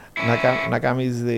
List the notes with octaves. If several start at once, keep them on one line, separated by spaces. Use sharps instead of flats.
C#4 E4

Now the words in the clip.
να, κα- να κάνεις